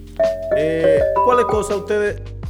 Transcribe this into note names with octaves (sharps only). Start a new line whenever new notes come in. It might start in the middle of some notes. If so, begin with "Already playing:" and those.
C#5 E5
G4 D#5
G4 C#5
D#5
G4 B5
D#6
G#4 G5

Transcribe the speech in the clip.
Eh, ¿Cuáles cosas ustedes